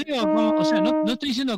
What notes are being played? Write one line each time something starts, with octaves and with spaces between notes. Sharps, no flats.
D#4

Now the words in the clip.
digo cómo, o sea, no, no estoy diciendo